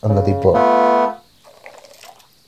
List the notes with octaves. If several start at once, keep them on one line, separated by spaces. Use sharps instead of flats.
C#3
A3 B3 F4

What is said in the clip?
Anda tipo.